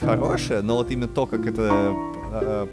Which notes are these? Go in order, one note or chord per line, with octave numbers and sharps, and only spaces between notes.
B2 D3 E3
F4
A2 F4
D4 E4 A#5 C#6
G4